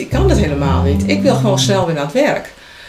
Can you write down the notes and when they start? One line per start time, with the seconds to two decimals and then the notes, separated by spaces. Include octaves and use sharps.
0.12 C2 C3
0.38 D#2 D#3
0.64 F2 F3
0.77 F3
0.89 G2 G3
1.17 B3
1.26 C3 C4
1.64 B2 B3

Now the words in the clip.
Ik kan dat helemaal niet. Ik wil gewoon snel weer aan het werk.